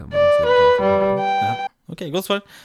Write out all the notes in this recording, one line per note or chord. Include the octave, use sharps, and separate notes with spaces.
D5
B4
G3
G5